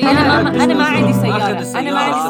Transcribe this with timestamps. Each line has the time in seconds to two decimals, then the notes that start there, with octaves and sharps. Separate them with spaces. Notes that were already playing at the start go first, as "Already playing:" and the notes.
0.03 C#4
0.12 F#2 C#3 F3 A#3 C4
0.32 E4
0.54 B3
0.74 C4
0.94 B1 B2 G3 A#3 B3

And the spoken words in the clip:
أنا. ما أنا. عندي سيارة. أنا ما عندي آه.